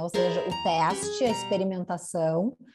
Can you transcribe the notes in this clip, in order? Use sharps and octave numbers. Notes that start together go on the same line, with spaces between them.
E4 G#4 A#4 C5 D5
D#2 A#5
C#4 F#4 G4 B4
G#4
B2 G3 F5 A#5